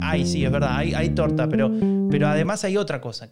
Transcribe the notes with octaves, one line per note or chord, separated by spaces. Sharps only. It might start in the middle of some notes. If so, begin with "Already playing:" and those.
Already playing: F2
F3
D2
D2
D2
D#3
A3
G3
D3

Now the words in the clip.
Ay, sí, es verdad, hay, hay torta, pero, pero además hay otra cosa.